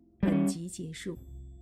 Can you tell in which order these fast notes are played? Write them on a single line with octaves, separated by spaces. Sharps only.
G3 D4 C#4